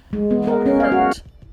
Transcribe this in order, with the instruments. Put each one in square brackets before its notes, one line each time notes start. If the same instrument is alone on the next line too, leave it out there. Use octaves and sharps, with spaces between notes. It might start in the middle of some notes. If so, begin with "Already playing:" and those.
[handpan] G#3
B3
A#4
C#4
F5
F#4